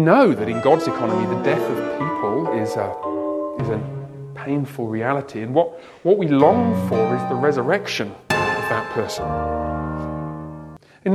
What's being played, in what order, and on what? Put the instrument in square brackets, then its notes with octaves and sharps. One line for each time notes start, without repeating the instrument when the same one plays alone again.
[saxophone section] D4
F2
E5
E4
C4
F#3
B2
A#2
A3
D4
[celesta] D#4 B5 D6 B6
A#4 C5 C#5 F#5 A5
D#4 G4 D5 C6
[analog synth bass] C#3
[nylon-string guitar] G2 C#4 [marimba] B2 F#3
[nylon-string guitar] A4 D#5 G5 [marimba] C6
[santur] G#3 A4 C5 [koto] A5
[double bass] D#2 [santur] A#3 D5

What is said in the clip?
know that in God's economy, the death of people is a, is a painful reality. And what, what we long for is the resurrection of that person. In